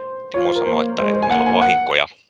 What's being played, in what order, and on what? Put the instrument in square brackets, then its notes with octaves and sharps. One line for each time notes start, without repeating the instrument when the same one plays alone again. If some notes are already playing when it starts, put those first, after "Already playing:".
Already playing: [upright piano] C5
[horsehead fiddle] F4 [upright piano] C#5
[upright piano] C5
A#4
[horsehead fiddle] A#3 [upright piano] C5
[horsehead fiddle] G#3 [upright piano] C5
[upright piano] C5
G#5
[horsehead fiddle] A#3 [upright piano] F#5
[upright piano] G#5
F#5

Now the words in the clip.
Timo sanoi, että, että meillä on vahinkoja